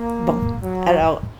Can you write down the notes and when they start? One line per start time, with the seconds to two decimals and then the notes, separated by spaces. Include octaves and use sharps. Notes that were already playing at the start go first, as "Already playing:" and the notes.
Already playing: A#3
0.62 F#3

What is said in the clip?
Bon, alors,